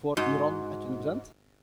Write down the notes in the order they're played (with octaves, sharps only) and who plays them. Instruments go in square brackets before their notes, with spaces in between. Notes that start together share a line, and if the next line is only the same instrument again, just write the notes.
[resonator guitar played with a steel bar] G#2 [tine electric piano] F#4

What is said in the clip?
for Uran 100%